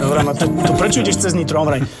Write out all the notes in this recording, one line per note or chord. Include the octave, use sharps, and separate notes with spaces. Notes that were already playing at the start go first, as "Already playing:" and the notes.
Already playing: D2 D3 F3 D4
D#2 D3 F3 D#4
F4
G#4
G2 D#3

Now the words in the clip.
A vrajím, a to, to prečo ideš cez Nitro? A vrajím,